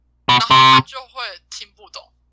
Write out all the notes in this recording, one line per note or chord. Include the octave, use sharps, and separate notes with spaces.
B2
C3